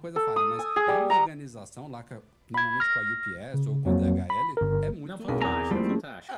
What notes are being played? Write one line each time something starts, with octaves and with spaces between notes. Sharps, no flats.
A4
D#6
G#5
G#4
G3
A#5
B5 G#6
F6 A#6
C#3
F2 F#3 A#3 C4
B5
G1 A#4
B1 G#2 C4 G#4 A#4
E2 G#5 A#5
F3 G3 A3 A#3 C4 E4
C#4 G#4